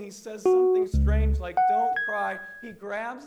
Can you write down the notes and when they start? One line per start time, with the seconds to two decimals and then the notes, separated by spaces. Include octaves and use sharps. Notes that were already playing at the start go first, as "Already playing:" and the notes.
0.46 F#4
0.94 C#2
1.57 F#5
1.96 G#6